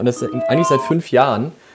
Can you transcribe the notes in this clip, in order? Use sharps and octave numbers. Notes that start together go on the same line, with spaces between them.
D#4
E5
C6
A#3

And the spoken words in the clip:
Und das ist eigentlich seit fünf Jahren